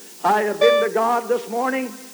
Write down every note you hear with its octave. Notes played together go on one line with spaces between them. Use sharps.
D5